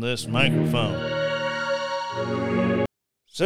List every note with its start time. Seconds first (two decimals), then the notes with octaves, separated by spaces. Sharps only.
0.15 D#2 A#2 D#3
0.81 C#5 A#5 F6 F#6
2.07 F#2 A#2 G#4 C#5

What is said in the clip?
this microphone. So,